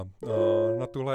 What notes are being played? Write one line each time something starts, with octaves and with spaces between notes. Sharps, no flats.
A4
C#5
F4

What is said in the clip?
a na tuhle